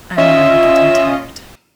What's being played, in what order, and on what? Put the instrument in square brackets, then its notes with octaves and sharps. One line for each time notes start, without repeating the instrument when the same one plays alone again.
[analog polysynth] C#4 F4 D#5 [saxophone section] E5